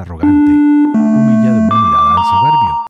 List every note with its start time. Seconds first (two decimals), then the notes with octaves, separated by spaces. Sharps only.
0.23 D4
0.94 A3
1.71 D6
2.17 A#5